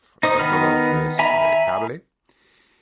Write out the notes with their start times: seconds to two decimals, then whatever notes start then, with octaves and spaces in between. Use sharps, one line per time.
0.23 D#4 C5 D#6
0.39 D#3 B3 D#4 B5 F6
1.19 E5 G#5 A#5 B5